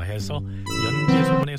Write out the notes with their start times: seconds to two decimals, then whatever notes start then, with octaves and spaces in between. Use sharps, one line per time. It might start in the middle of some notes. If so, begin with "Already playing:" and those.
0.20 G2
0.66 A1 B5 E6
1.08 C#3 E3 F#3 B3 C4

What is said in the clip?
해서 연개소문의